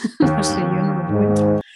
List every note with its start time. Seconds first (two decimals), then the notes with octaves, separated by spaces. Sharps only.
0.22 D#2
1.10 G#2